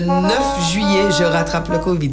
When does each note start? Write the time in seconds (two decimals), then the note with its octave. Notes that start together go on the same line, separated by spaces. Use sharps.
0.08 C#4
0.23 D#4
0.37 C#4
0.81 D4
1.70 D#4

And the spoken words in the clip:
9 juillet, je rattrape le Covid.